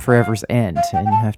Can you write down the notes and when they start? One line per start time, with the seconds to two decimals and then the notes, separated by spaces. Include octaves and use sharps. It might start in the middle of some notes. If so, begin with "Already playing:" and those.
0.08 F5
0.76 F5
0.93 G5
1.05 G5
1.11 A5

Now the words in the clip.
forevers end and you have